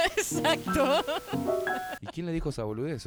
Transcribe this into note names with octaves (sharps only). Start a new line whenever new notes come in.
A#2 D#3
F#3 E6 G6
B4
F#2 C#3 B3
F#4 G4 D#5 E5
F#5 E6 G#6